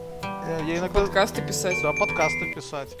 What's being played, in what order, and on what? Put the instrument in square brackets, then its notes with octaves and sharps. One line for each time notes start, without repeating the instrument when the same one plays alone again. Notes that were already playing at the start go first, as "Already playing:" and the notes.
Already playing: [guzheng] E3
G3
E2
E2
D3
[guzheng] A3 [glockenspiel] D7
[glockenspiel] D7
[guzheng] E2
[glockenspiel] C7